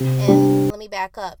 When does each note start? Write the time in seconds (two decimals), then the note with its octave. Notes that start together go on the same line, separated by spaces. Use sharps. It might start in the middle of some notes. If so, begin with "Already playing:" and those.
Already playing: C3
0.28 G3 D4 G4